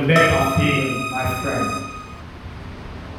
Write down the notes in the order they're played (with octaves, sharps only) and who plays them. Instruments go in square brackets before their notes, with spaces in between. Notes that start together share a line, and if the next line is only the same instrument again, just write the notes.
[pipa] E5 [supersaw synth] D#6